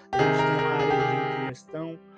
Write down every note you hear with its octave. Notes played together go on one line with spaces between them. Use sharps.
G4
C3 D#3 G#4
A#4
A#4
G#4
G4
G#4